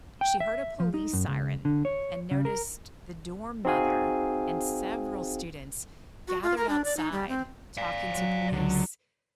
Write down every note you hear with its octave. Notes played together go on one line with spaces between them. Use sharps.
G5
E5
F3
D#4
F#2
C#2
D3
C#5
C#3
A#4
C4 D#4 F#4 G#4 F5 G#5
F#4
F4
A#4
D4
D5
D#4
G3
C4
D5 F5
F#3
C#2 D3 F#3